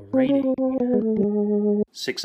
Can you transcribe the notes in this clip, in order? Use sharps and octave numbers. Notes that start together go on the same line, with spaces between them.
C4
C#4
C4
C4
B3
G#3
A3
G3
G#3